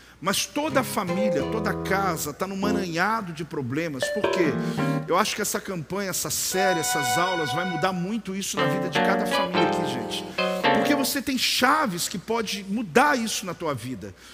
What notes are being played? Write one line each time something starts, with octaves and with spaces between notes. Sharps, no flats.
G#2 C#3 G#3
F3 G3 C5
E2 B3 D5
F2
D5
E4 F4 G4 A#4 C#5 D5
E3 F3 G3 A3 A#3
D#3 G3 A#3 C4 C#4
B4 F#5
D3 C4
F#3 A#3 D4
C#4 B4 D5
G#2 F3 G3 A4 G5
F#3 C5 D#5
C#3 A#3 C4 D4 A4